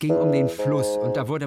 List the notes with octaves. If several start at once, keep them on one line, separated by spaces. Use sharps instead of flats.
E2
G#2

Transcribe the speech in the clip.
ging um den Fluss und da wurde